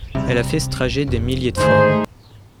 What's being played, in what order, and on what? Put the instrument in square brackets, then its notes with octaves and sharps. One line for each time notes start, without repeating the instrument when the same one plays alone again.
[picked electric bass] C3 G3
F1
[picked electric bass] G#2 D3 D#3 [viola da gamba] A3 D#4 G#4 [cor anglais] C5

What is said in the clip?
elle a fait ce trajet des milliers de fois.